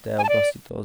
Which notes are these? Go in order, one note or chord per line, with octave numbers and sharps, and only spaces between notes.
G#5
A5
D5